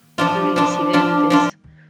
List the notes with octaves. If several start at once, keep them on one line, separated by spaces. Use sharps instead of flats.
F3 D4 F4
F3 D4 F4
F3 D4 F4
F3 D4 F4